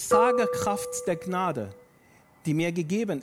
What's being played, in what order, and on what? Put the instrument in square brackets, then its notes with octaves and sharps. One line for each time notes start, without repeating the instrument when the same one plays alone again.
[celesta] B4 D6